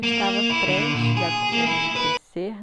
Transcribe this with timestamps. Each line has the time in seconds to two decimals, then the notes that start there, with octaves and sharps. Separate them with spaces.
0.03 A#3
0.50 E4
0.67 D3
0.94 A#2
1.17 G#4
1.52 A#3
1.67 E4
1.96 B4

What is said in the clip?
estava prestes a acontecer